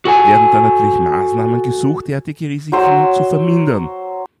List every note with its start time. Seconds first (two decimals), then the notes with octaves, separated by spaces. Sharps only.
0.05 F#4 A4 G#5
2.72 F#3 C5 E6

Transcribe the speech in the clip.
werden dann natürlich Maßnahmen gesucht, derartige Risiken zu vermindern